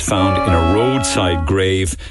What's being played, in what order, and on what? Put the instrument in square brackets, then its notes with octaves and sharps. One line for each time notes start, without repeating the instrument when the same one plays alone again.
[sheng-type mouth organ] C#4 D5
C#4 E5
C#4 E5